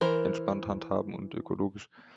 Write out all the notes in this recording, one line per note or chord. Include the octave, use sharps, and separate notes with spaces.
E3 A#4 C5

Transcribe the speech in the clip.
entspannt handhaben und ökologisch